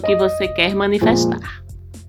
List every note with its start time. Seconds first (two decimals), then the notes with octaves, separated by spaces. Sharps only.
0.04 D#5 D#6
1.01 A#2 F3 G#3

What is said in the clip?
que você quer manifestar.